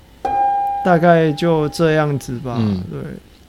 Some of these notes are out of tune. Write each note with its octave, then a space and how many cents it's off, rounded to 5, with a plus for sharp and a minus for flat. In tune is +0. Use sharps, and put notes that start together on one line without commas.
G5 +40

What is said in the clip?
大概就这样子吧，嗯、对。